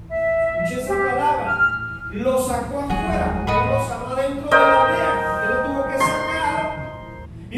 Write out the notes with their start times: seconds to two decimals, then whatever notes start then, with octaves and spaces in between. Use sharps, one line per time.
0.10 E5
0.88 G4
1.20 G#5
1.46 F6
2.90 F1 F#3 G#3 F#4 G#4
3.11 D#2
3.47 A2 D#5 F#5 B5
4.51 A#4 C5 D#5 G5
6.00 C6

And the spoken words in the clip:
Escuche esa palabra. Lo sacó afuera, porque no lo sanó adentro de la aldea, porque lo tuvo que sacar. Y